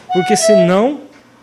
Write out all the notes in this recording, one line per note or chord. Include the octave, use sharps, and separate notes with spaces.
F#5
E5